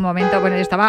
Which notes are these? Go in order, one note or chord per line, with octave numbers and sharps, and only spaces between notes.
G#4 B4 G5 G#5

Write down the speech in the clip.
momento, bueno, yo estaba